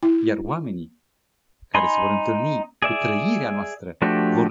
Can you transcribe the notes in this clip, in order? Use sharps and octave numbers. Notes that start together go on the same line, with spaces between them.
E4
D#4 G#5 B5 C6
G#4 D5 E5
F3 A3 D4 F#4 G4